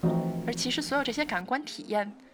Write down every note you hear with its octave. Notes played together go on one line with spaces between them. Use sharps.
E3 F3 A3 C4 D#4 F#4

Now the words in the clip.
而其实所有这些感官体验，